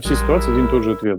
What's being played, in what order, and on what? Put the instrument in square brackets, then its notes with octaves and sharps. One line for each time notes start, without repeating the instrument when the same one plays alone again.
[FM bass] A#1 [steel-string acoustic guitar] G3 [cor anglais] G#3 [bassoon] A#4
[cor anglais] E4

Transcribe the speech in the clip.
все ситуации один и тот же ответ,